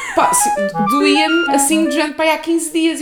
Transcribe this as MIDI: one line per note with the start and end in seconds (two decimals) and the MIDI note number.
0.23 0.39 83
0.40 0.56 80
0.56 0.67 74
0.74 0.86 52
0.86 0.95 86
1.00 1.13 67
1.15 1.23 80
1.28 1.45 89
1.47 1.63 61
1.70 1.84 56
1.85 1.99 74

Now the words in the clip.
pá, doía-me assim, do género, pá, há 15 dias.